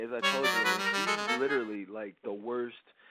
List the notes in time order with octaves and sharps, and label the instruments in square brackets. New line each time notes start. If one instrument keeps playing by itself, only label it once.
[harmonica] G3 [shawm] C#5
[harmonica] F#3 [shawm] D5
[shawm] A#4
[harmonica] F#3 [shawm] B4
[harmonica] G3
[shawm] A#4
[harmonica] G3
[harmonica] G#3 [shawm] A4
[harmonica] G#3
[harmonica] A#3 [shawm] A4
[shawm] G#4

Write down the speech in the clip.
As I told you, I mean, she's literally like the worst